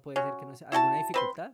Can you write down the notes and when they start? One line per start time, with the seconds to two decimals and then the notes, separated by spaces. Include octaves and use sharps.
0.16 F#3 C#4
0.72 E4 F#4 G5 A5
1.14 C4 B4 C6